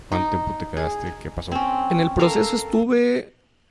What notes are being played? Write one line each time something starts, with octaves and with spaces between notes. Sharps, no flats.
D#4
G#4
C4 C#4
A4 A#4 F5